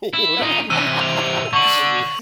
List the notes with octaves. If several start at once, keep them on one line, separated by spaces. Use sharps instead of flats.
E4
A#2 D#4
C3 E3 E6 D#7
F7
D3 C#6 F#7